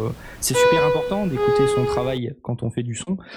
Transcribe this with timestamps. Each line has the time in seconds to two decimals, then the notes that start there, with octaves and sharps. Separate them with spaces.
0.54 B4
1.36 G#4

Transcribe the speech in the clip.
c'est super important d'écouter son travail quand on fait du son.